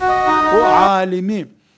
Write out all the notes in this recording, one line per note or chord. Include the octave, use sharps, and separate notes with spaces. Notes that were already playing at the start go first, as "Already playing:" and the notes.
Already playing: F#4
D#5
D#4
D#4
F#4